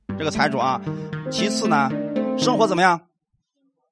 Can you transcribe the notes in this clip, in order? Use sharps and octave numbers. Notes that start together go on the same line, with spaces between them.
G2 G3
A3
G2
D#3
D#3
C4
A3
A3
D#3 D4
A3 C4
D#3 D#4